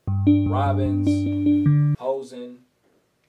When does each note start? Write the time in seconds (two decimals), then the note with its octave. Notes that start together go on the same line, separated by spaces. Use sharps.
0.08 G2
0.27 D4
0.46 G2
0.66 G2
0.86 G2
1.07 D4
1.26 D4
1.46 D4
1.66 D3